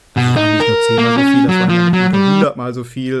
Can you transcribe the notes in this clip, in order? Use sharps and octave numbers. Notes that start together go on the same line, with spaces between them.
B2
D#4
A#4
A#3
C#4
F#3
F3
F#3
G3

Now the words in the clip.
Also es war nicht nur zehnmal so viel, das waren ja mitunter hundertmal so viel